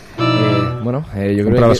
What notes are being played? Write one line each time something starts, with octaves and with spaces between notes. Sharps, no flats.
B2 F3 D#4 E4 D5 E6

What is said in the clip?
Eh, bueno, eh, yo creo que...